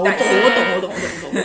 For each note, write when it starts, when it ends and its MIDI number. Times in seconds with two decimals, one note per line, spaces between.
0.16 0.78 42
0.16 0.78 59
0.16 0.78 70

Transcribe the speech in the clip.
我懂，我懂，我懂，我懂。